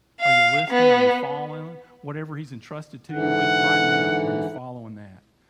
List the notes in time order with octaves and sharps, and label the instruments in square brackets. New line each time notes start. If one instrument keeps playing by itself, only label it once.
[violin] F5
B3
[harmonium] G#2 D3 E3 [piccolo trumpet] F#5